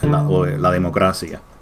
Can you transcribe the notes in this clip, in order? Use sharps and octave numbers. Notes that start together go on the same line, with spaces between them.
D3